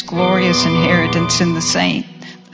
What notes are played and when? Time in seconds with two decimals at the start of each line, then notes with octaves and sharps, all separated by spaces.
0.15 A#1 E2 B3 C6 D6